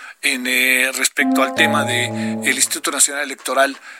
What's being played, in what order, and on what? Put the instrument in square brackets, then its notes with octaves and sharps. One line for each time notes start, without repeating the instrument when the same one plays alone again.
[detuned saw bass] C4 [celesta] F5
[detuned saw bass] A2 [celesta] D5 D#5 G#5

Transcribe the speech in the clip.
en eh, respecto al tema del el Instituto Nacional Electoral,